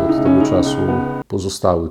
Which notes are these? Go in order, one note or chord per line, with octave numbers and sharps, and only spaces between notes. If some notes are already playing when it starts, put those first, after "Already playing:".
Already playing: C#2 E4
D#4
C#2
C#4
C#2 D#4
C#2
B3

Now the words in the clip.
od tego czasu pozostały